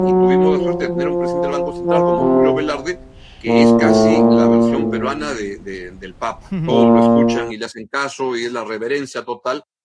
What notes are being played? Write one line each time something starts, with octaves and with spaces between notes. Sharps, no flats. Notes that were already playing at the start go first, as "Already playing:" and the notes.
Already playing: F#3
F3
F3
F3
C3
A#2
A2
A#2
A2
A#2